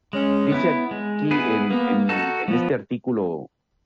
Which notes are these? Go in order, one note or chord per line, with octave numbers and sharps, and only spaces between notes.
G#3 C#4
B3 E4
G#3
B3 E4 G#4 B4
A#3 B3
D#4 F#4 A4
F3 B3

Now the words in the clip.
Dice aquí en, este artículo